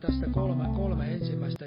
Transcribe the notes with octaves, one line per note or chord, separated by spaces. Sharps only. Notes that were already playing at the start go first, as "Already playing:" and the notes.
C2 C4
B3
C3 A3
B3
C2 A3
C3
B2 E3